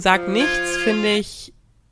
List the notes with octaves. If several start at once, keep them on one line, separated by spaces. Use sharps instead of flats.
F3
F4 G#6